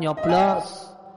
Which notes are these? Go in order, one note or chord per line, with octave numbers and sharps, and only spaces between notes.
D#5
E5
G#5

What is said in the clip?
nyoblos